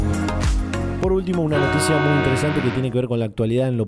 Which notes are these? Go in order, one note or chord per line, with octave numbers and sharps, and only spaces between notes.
F#2 D#4 F#4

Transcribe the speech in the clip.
Por último, una noticia muy interesante que tiene que ver con la actualidad en lo